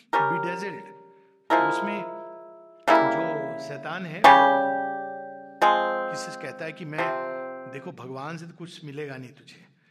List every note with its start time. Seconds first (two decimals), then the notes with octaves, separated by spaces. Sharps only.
0.13 G3 C#4 G4 A#4
1.50 F3 G#3 E4 A#4
2.88 C#3 G3 A#3 E4
4.24 C#3 G3 C#4 G4
5.62 F3 G#3 C4
6.98 C3 F3 C4